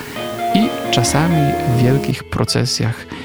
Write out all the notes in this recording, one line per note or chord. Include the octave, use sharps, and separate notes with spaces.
A#2 D#5
A#2
F5
A#3
D#5
C#4
A#2 F4
C#4
D#4
C#4
F4
C#4
D#3
G#3